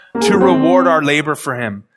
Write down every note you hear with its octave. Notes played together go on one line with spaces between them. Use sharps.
A#3
G#4
A#3
F#3
C4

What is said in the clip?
to reward our labor for Him.